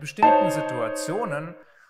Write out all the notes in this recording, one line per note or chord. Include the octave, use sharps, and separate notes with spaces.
D#4 C5 C#5 A5